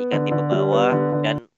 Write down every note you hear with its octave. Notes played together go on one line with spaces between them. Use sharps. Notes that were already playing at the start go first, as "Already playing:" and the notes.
Already playing: B3
D3
D3
G3
B3
D3
D3